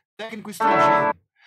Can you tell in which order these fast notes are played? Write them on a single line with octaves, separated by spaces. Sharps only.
A3 D4 E4 F#3